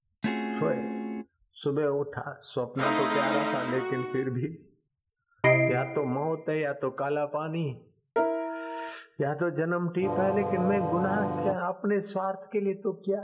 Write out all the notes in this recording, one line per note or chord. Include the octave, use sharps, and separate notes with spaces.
A3 C4 C#4 F4 F#4 G#4
A3 C4 D#4 E4 D#5 F5
F#4
C3 E4 D#5 C7 D7
E4 A#4
G2 B2 D3 F3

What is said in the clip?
सोए, सुबह उठा, स्वप्न तो प्यारा था, लेकिन फिर भी या तो मौत है, या तो काला पानी, या तो जन्म ठीक है, लेकिन मैं गुनाह क्या, अपने स्वार्थ के लिए तो किया?